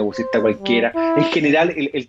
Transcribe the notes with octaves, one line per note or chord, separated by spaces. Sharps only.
C5
G3
E4
D#3